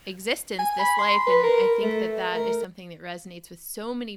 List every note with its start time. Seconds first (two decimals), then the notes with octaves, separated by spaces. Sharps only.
0.59 G#5
0.79 B5
0.98 C6
1.27 B4
1.43 A#4
1.82 A3
2.35 A#4